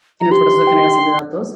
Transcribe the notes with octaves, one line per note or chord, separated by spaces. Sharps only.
A#5
G4 C6
G5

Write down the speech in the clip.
en, el proceso de generación de datos.